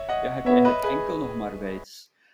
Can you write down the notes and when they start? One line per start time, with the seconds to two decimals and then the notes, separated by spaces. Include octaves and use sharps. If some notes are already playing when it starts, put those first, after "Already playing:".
Already playing: C#5 E5
0.09 D#5 F#5
0.46 B3 C#5 E5
0.65 B4 D#5
0.83 G#4 B4